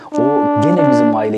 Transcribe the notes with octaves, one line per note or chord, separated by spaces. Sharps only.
D4
D4